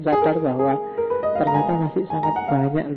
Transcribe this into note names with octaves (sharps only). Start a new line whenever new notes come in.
G#4
A#4
G#4
A#4
B4
D#5
F5
A#5
G#5
G#5
A#5
F#5
F5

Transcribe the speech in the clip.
sadar bahwa ternyata masih sangat banyak